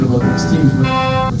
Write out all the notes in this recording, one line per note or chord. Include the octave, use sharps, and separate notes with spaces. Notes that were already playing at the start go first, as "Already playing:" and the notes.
E2 G3
C4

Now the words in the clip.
about extremes, but, but